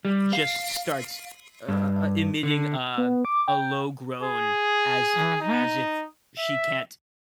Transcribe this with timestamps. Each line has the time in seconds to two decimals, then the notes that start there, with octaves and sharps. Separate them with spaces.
0.05 G3
0.33 F5
1.68 G2
2.43 D3
2.98 B3
3.25 D6
3.48 G5
4.23 G#4
5.41 D#4
6.38 E5